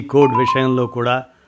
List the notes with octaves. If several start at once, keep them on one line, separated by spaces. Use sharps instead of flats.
A5
B5
C6